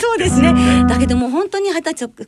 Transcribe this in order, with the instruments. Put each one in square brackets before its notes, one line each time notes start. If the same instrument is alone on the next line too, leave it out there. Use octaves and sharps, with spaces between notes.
[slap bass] A1 E2 G3 [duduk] B3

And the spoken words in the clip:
そうですね。だけども本当に二十歳